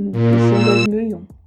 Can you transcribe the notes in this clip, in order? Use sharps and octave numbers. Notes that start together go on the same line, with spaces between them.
A#2
E6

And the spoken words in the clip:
Isso em 2001.